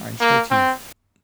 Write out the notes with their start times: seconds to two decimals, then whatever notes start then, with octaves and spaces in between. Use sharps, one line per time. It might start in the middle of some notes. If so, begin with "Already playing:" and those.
0.21 A#3
0.51 C4